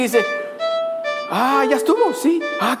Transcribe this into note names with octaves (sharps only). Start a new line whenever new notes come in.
D5
E5
D5
A4
B4
D5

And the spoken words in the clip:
dice, ah, ya estuvo, sí, ah,